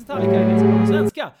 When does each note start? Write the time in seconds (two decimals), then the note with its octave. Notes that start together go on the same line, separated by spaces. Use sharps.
0.13 A2 E3 F#3 G3 F#4 C#5
0.58 G#4